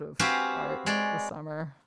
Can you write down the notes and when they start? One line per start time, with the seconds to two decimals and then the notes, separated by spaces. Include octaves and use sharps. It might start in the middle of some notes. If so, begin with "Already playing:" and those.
0.19 C4 F#4 G4 B4 F5 G#5
0.86 G#3 C#5 D5